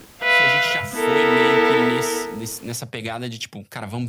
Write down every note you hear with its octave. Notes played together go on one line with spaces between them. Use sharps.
B4 E5 F5
B3 E4 A4 A#4